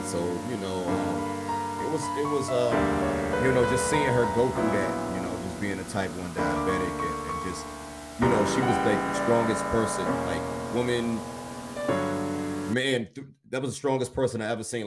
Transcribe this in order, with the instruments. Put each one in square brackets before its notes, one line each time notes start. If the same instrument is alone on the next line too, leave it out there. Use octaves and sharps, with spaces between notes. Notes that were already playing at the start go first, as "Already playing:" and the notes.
Already playing: [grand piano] G2 F#3 A#3
G2 D3 A#3
B5
A#5
A#5
B5
C#6
E5
E1 D2 D3 G3 A#3 D5
C#5
B4
B4
A#5
A#5
A#1 A#2 F#3 B3 E4
D2 D3 A#3 D4 B5
D6
C#6
C#6
C#6
F#1 F#2 E3 G3 A#5
F#5
G5
D5
E2 B2 A#3 C#4
D5
G2 D3 F#3 C#5